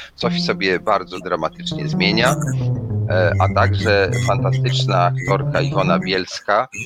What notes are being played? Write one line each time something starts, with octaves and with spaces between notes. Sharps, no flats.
F3
D#3
F#3
F3
E3
D#3
D3
C3
B2
A2
G#2
G#2
G2
G2
F#2
B2
B2
C3
C#3
D3
C#3
D#3
F#3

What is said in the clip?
coś sobie bardzo dramatycznie zmienia. E, a także fantastyczna aktorka Iwona Bielska,